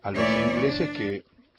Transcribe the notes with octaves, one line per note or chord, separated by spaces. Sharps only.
D2 A#2 E3 A3 C#5 D5
D4